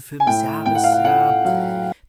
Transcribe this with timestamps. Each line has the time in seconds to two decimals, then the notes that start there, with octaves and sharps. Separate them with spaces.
0.20 G#5
0.27 A2 G5
0.66 A2 G5
0.75 F#5
0.84 F5
0.92 F#5
1.05 A3 F#5
1.45 F#3 F5